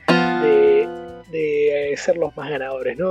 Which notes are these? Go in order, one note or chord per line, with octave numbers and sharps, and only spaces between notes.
F3 B3 F4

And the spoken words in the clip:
de, de ser los más ganadores, ¿no?